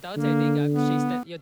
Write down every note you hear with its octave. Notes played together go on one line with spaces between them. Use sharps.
D3 A#3
B3